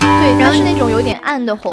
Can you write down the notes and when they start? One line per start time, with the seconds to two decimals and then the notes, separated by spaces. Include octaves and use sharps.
0.01 G2